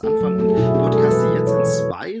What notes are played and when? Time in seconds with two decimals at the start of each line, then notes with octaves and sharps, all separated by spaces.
0.03 A3 A4
0.21 F#3
0.38 A3 A4
0.49 G#4
0.57 B2 E4
0.66 F#4
0.74 D4 G#4
0.93 G#3 A4
1.11 E3 B4
1.29 E3
1.47 E3 C#5
1.66 E3